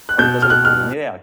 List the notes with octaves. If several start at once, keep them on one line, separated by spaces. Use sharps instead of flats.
F#6
B2 G6
F6
F#6
F6